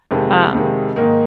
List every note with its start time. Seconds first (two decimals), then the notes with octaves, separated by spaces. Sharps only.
0.11 F2 C3 D#3 G#3
0.53 F2 C3 D#3 G#3
0.96 G#2 D#3 A#3 D#4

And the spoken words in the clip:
Um,